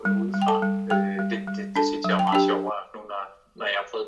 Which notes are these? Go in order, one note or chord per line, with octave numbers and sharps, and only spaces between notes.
G3
G3
G5
A4 A5
G3
G3 G4 G5
G3
G3
D4 A4 A5
F#3
G5
A5
D4 G4 G5